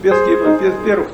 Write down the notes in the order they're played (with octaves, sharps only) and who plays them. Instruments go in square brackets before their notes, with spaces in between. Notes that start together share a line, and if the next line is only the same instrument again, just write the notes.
[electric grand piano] G#4 C5
[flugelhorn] D#4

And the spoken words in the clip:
без, без первых